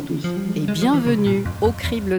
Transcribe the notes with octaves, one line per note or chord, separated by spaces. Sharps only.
F3
G3
G#3
G#3
F3
E3
C#3
A#2
F2
F2
E2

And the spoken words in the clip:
tous. Et bienvenue au crible